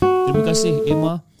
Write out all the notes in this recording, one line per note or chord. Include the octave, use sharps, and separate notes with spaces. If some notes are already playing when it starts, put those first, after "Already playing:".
F#4
A3
D#4